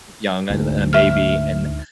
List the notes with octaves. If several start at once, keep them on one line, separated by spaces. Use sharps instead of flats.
D2 G#2
E5 F6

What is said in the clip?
young and a baby and